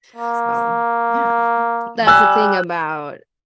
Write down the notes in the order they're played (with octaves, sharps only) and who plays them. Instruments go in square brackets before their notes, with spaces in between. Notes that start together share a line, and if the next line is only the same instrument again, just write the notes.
[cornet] A#3
[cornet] G3 [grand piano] G#5 E6 F#6